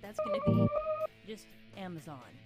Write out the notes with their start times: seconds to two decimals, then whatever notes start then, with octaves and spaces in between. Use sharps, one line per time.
0.19 D#5
0.26 D5
0.34 C#5
0.42 D5
0.47 A2 E3 G3 A#3
0.76 D#5